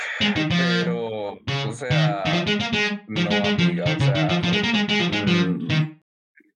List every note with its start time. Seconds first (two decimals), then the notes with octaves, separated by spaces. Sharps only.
0.21 G#3
0.36 D#3
0.51 F3
1.48 C#3
1.91 D#3
2.25 D#3
2.33 F3
2.47 G#3
2.61 A#3
2.74 G#3
3.16 F3
3.31 G#3
3.44 G#3
3.59 F3
3.86 D#3
4.00 C#3
4.15 D#3
4.29 F3
4.43 F3
4.53 G#3
4.64 A#3
4.74 G#3
4.89 G#3
5.00 F3
5.13 G#3
5.27 F3
5.70 D#3